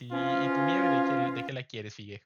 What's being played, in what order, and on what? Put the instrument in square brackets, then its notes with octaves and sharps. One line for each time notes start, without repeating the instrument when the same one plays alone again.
[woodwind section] E3 F3 C#4 [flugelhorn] F4